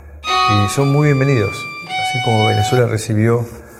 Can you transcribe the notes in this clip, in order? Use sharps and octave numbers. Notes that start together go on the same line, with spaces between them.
F#4 D#6
D6
F#5